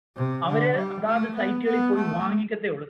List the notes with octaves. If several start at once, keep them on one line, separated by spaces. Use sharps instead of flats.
C3
D3
G3
A3
B3
B3
A3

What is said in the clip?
അവർ അതാത് സൈറ്റുകളിൽ പോയി വാങ്ങിക്കത്തേ ഉള്ളൂ.